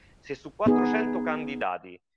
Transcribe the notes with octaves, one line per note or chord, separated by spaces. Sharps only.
B3 D#4 G#4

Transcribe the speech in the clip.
Se su 400 candidati